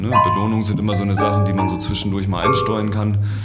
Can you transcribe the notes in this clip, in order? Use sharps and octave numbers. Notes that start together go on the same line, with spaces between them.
D#5 F5 A5 B5 C6
F5
C#4 D4 G#4 D5
D#4 G#5 A#5
G4 G#4 B4 A5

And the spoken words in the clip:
Ne? Belohnungen sind immer so eine Sache, die man so zwischendurch mal einstreuen kann,